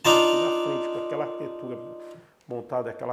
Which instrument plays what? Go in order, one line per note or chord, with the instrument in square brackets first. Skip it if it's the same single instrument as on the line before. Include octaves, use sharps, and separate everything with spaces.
[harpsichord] D4 D#4 F4 A5